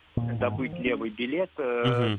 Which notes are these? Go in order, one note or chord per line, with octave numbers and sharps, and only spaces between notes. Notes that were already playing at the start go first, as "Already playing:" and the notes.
A#2
G#2
D#3
F3
C#4